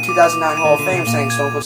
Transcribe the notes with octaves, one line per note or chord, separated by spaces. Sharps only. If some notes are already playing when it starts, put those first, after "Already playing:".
Already playing: A#2 D#7
D6
D6
D#7
D#3
D3 D#7
C3
A#2 D#7
G#6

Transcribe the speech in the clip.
2009 Hall of Fame saying Stone Cold